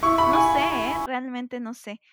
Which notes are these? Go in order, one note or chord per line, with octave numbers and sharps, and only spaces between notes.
E4 C#6
B5
E4 G#5